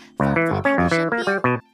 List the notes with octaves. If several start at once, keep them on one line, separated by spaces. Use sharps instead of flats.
C#2
E3
G1
C#4
F2
E3
A#3
G3
B2